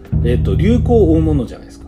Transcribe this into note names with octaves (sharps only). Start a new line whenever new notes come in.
A1 D#2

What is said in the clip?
えっと流行を追うものじゃないですか。